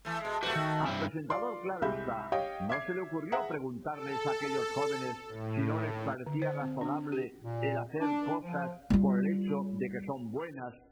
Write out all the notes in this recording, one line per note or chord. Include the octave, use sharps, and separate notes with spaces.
E3 A3
B2 G#3
A3 F#4 G4 B4 C5
D#3
G2 C4 E4
F4 D5 C6
C2 G#3 G4 E5 B5 G6
G4 C#5 D#5 F5 G5
E5 D6 G#6 C7
G#4 E5 F#5 A#5
A4
A2
D3
C5
C4
D4
G4
A#2
D4
F3
G3 F4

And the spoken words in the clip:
Al presentador, claro está, no se le ocurrió preguntarles a aquellos jóvenes si no les parecía razonable el hacer cosas por el hecho de que son buenas